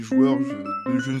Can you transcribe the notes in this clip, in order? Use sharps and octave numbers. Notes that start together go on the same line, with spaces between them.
C4
C#4
D4
E6
C4
F#6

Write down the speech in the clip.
joueurs de je ne